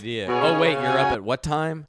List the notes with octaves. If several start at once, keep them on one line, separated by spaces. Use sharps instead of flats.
B2 G#4 C#5 G#5
C#3
C#3
C#3
F#4 C#5 G#5